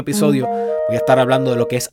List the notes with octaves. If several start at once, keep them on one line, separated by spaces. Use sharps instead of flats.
G#3
A#4 F5
D#5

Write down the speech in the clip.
episodio voy a estar hablando de lo que es